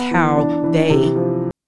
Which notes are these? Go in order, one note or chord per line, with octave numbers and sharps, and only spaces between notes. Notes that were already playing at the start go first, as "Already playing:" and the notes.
Already playing: B3
E3
D4
E3
C3
F3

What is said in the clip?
how they,